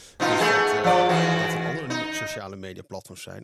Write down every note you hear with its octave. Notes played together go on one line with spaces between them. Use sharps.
B2 D#4 F4
A3 B3 G#4
F3 D5
D#3 E3 F#4
D#4